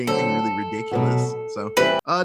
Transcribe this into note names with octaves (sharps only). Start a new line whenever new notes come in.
D3 F#3 C4 A4
B2 F#3 B3 F#4
E3 G3 C4 E4 G4 B4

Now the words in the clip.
anything really ridiculous. So uh